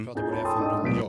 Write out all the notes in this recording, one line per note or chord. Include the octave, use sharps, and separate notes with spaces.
G#2 D#4 F4 G#4 A#5 G6
C#5 A5 B5
A4 G5 A5 C6 D#6 E6
G#2 G#3 D4 D#5 D#6
D1 B2 B6 D7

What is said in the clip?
vi pratar både FM-radio, ja.